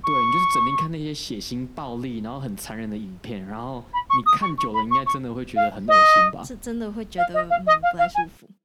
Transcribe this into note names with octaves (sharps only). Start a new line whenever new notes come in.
C#6
B5
C#6
D#6
C#6
C#6
B5
C#6
C#6
F5
D#5
F5
D#5
F5
D#5
F5
F5
G#5